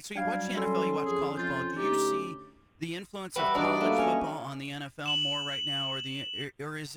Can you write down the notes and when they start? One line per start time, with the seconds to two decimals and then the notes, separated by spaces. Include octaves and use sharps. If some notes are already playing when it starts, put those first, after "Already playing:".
0.15 F#3 G3 D4 F5 G5 G#6
0.57 C#4 A4 C6
1.05 F2 G#4
1.37 F2 F4 G6 A6
1.76 D2 D#4 G4
3.36 G3 F#4 B4 E5
3.55 G2 F#3 D4 D#4 D5
3.80 A3 A#3 D4 B4
3.98 C#4 C#5 D#5
5.06 E7 F#7